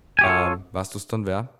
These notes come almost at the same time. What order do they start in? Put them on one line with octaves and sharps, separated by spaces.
G#5 G4 C#5 F4 A4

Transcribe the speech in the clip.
Ähm, weißt du, was dann wäre?